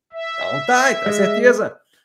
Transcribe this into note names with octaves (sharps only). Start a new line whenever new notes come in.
E5
G#3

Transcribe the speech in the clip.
Então tá, então é certeza.